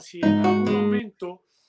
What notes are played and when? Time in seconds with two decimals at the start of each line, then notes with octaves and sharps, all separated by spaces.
0.23 G#2 D#4
0.44 F#4
0.66 G#3